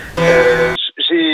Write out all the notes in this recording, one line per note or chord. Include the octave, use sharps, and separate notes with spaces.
C3 E3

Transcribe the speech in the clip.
Euh,